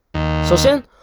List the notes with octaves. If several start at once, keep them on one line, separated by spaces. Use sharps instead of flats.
D#2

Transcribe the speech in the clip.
首先，